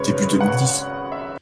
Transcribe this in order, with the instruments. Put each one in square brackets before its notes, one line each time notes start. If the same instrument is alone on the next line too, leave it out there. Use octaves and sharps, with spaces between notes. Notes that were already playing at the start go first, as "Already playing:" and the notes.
Already playing: [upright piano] G#1 F#2 C#3 G#3 B4 C#5
B4
F#5
E5